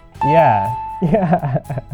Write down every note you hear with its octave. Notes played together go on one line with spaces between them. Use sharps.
A5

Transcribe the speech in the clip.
Yeah, yeah.